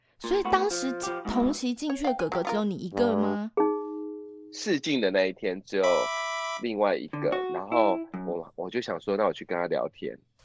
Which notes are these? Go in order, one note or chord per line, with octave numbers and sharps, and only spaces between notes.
A#2
A2 B3 F#4
F3
F3 G4
G#2 B2 E3
C#5
F5 G5
G#5
F#3 G4
G3 F4 A#4
G2
D#4 G#4
E5 B5 D6
D3
F#4
E4
F#2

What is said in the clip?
所以当时同期进去的哥哥只有你一个吗？试镜的那一天只有另外一个，然后我我就想说，那我去跟他聊天。